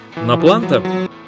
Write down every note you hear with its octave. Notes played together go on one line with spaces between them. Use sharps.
E3
E3
F3
F#3
F#3